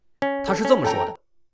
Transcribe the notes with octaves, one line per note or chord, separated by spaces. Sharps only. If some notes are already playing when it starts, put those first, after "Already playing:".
C#4
A4
C#4
A4 G5 A#5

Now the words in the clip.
他是这么说的